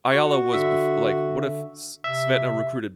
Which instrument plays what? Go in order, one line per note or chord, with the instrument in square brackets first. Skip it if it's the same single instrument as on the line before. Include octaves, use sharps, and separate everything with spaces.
[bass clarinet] F#4 [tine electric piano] C#6
[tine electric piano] D3 E5
[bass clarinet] C3 [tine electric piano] E5